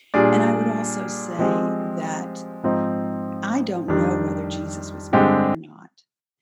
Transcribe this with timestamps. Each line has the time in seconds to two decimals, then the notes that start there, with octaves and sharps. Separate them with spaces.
0.14 A#2 G3 D4 G#4 D5
1.39 F3 G#3 C4 G4
2.63 G#2 F3 C4 D#4
3.88 F2 D#3 G3 D4
5.13 G2 D3 G#3 C4 G4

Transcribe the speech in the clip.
And I would also say that I don't know whether Jesus was married or not,